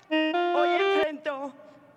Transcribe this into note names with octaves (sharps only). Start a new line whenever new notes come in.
D#4
F4
F4
G4